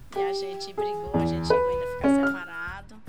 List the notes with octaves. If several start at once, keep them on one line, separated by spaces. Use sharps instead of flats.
G4
G#4
E2
B4
C#4
F6